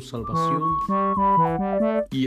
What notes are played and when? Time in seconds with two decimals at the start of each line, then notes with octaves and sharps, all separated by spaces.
0.23 D6
0.32 E3 C#6
0.60 C#6
0.89 G3 C#6
1.17 G3 B5
1.37 E3
1.45 F#5
1.59 G3
1.73 D5
1.80 A3
1.93 D5